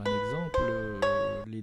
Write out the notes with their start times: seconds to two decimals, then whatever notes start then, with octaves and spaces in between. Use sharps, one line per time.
0.05 B4
0.54 C5
1.02 C#5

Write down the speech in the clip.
un exemple, euh, les